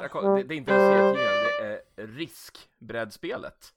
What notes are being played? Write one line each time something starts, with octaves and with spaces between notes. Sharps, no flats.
G3
G3 C5
D5